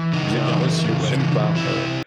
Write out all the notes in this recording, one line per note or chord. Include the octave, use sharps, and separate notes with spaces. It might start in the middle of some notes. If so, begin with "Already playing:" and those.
Already playing: E3
C#3 D#4
E3
C#3
E3
C3 E4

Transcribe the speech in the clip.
bien, bien reçu, par euh,